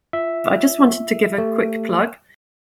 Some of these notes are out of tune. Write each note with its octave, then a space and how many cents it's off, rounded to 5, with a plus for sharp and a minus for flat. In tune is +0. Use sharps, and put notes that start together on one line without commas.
F4 -25 E5 +0
A3 +25 G4 +20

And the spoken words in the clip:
I just wanted to give a quick plug.